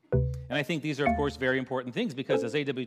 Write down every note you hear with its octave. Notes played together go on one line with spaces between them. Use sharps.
D2 C3 B4
D#5
D#2 A3 F5 A6 C#7
C#4 A4 B4 C5